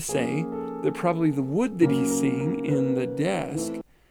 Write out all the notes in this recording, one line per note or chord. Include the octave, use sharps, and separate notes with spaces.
F3 A#3 C#4 G#4
A4
C#3 F#3 A#3 C#4 A#4
A#4
A#4
B4
E3 A3 C4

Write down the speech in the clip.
say that probably the wood that he's seeing in the desk